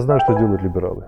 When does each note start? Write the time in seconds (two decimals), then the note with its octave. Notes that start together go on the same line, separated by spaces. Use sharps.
0.11 E5
0.19 G5
0.28 B4
0.36 G#5